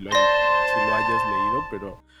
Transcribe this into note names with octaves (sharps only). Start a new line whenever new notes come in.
C5 D5 A5 A#6